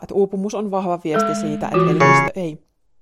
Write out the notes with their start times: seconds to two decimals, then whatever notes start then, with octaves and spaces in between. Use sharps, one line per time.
1.14 G#3 A4
1.74 E3 F4 F#4
2.01 C#3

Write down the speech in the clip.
Että uupumus on vahva viesti siitä, että elimistö ei